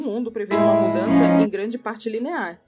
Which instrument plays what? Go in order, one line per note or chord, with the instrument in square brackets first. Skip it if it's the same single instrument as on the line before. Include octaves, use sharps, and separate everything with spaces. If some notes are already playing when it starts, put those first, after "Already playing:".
[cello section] A2 [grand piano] G#3 E4
[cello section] F3 C#4 D#4